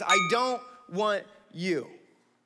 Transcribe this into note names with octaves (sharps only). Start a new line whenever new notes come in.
D#6 C#7 D7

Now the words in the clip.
I don't want you.